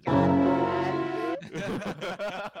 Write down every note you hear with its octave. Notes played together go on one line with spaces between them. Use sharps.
F#1 F#2 C#3 E4
F#4
F4
F#4